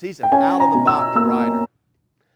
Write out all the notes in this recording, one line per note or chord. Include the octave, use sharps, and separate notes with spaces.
G5
C#4 G#5
A#5
B2
E6
A#3 E6